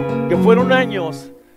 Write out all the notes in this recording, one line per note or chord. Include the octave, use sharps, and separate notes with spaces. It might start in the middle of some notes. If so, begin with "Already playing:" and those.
Already playing: C#3 B4
A#3
F#3
C#3